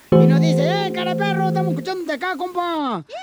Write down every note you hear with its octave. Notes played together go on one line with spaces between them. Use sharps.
E3 A3 F#4 G#4 C5